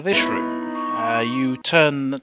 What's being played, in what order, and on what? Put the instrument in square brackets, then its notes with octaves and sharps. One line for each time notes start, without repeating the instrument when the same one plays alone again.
[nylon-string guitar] B3 [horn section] D#4 [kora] E4 B4 C#5
[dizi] C#6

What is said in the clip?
this room. Uh, you turn